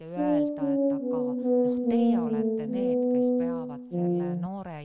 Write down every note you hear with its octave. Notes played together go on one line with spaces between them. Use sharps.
D4
C#4
B3
B3
A#3
A3
B3
F3